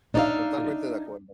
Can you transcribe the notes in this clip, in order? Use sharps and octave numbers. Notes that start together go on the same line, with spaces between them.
D4 D#4 F#4 D5 E5 F5